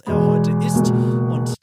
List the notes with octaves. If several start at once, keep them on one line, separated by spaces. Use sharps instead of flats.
E2 B2 G#3 B3
C#2 B2 A#3